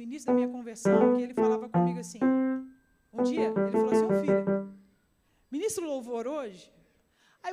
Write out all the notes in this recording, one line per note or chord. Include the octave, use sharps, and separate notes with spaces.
B3
G3
A3
B3
A3
F3
C4
B3
A3
G3
A3
A3
G3
G3
G3